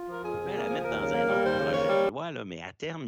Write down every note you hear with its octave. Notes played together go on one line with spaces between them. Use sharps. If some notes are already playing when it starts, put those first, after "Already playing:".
Already playing: F4
F3 A#4
F2 G#4
C3
A#3
F3
D#2 A#4
C#3
A#3
G3
D#2 C5
C#3
A#3 C#5
G3